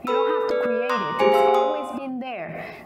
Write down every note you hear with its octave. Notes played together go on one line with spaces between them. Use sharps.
A4 B4 B5 E6
B4 D5
A#5 C6 D6 D#6 F#6 A#6
A#3 G4 G#4 C5 G#5 C#7
C5 F5 C6 E6
C6 D#6